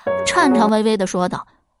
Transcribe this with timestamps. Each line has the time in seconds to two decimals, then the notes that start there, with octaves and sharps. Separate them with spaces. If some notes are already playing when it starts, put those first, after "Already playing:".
0.06 F#2 C#5
0.40 F#4
0.51 F#3 C#4 G#4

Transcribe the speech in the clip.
颤颤巍巍的说道